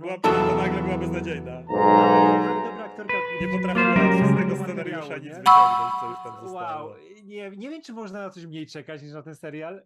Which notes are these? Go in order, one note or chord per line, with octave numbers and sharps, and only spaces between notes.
E2 F#3 B3 A4 A5 B5
B1 G#2 A#5
B4
F#3
A#3 F4 C5
F#3 G3 C#4 G4 A#4
C#3 G#3
F#5 B5 C#6 E6